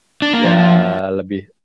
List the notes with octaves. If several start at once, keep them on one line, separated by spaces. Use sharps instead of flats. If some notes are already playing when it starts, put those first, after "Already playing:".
D4
A#3
F3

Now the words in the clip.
ya lebih